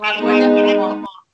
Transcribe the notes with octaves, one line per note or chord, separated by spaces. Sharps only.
G#3 B3 D#4